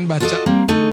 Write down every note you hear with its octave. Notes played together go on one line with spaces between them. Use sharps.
F4 F#4 A4 B4 D5 D#5
G3 A#3 C4
D3 A3 D#4 C#5